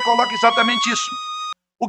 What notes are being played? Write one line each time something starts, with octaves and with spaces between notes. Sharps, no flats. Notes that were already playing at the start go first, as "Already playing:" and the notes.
Already playing: B5
C#6
D#6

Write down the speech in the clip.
coloca exatamente isso. O